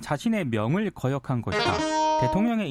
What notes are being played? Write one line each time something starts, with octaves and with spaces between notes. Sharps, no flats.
G#3
A#3
F4
G#3
D#4